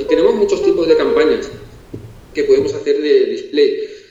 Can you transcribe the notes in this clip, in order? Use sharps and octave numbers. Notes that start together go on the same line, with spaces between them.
B4
G4
A#4